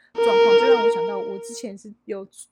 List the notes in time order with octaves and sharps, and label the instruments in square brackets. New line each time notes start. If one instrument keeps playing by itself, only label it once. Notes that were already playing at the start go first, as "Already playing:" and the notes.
[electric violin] A#4